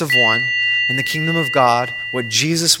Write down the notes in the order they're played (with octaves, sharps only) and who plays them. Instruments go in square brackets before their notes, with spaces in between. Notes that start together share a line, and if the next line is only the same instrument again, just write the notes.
[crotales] B6 F7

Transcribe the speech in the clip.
of one. In the kingdom of God, what Jesus